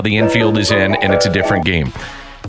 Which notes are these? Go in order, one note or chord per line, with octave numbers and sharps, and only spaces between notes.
E4 B4 C#5 D#5 A#5
D#4 E4 A4 C#5
G4 A4 D5 B5 C6
E5 G5 G#5 B5
G#4 B4 C5 D5 D#5
D#4 G#4 D#5 E5 G5